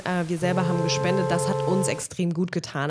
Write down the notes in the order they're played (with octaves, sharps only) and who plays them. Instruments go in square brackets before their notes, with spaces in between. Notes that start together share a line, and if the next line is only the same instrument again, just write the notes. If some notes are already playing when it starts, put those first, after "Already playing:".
[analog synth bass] C#3 [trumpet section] A4 C5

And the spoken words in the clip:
Äh, wir selber haben gespendet. Das hat uns extrem gut getan.